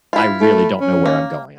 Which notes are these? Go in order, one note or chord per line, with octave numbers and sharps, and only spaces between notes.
E4 F4
A3
C#4
A#3